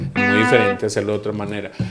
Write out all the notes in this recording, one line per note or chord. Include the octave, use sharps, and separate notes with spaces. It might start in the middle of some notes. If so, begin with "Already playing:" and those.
B3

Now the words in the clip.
es muy diferente hacerlo de otra manera.